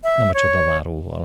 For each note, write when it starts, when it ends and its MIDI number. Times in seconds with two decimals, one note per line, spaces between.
0.04 0.34 76
0.34 0.77 73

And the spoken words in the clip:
nem a csodaváróval,